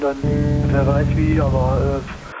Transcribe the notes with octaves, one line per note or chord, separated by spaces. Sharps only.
F1 C2 D3